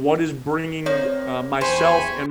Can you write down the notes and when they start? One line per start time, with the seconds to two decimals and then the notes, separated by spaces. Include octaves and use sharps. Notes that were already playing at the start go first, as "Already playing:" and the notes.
0.86 A#3 C4 C#5
1.61 B1 E2 C5 G5 G#5 B5 C#6